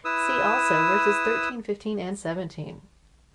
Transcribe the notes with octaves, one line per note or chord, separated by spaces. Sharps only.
E4 B4 D#6 E6